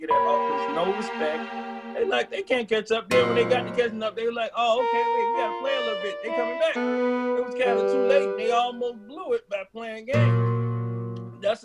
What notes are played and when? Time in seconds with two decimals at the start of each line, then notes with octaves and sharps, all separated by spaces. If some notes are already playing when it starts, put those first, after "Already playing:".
0.11 A#3 G4 A#4 C#5 B5
3.11 F#1 A#2 C4 F#4 C7 F#7
4.78 A#4
5.34 F4
5.66 D5
6.28 E4
6.76 B3 A4
6.97 B4
7.66 G3
10.13 A#2 F#3